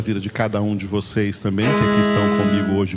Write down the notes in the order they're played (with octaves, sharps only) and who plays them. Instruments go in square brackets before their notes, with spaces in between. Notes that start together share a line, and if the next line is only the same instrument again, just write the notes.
[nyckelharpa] G#3 E4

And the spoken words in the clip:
vida de cada um de vocês também, que aqui estão comigo hoje